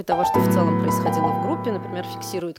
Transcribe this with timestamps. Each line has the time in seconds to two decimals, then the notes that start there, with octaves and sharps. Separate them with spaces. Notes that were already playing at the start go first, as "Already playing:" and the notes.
0.12 G5
0.23 A5
0.34 A2 F#3 B3 B5
0.88 B5
1.06 G5
1.24 G5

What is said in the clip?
и того, что в целом происходило в группе. Например, фиксирует